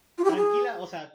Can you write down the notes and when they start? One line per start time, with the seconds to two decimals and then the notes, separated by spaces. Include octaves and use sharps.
0.18 F4
0.24 G4
0.30 E4
0.36 G#4